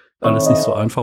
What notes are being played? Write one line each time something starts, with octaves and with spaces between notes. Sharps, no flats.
A2 D#3 C4 C#5 C#6
D#5